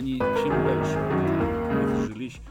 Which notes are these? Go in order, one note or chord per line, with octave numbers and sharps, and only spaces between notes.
G#1 B4
A#4
F#2 D#3 F#3 G#4
A#4
G#1 A#4
G#4
F#2 D#3 F#3 F#4
E4
D#2 A#3
C#3 G#3